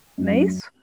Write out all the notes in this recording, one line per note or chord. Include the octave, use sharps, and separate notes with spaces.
F#2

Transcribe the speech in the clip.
não é isso?